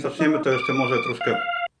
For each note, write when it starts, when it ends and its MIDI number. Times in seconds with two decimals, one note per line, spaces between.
0.19 0.43 63
0.52 1.12 86
1.21 1.66 77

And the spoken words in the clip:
zaczniemy, to jeszcze może troszkę.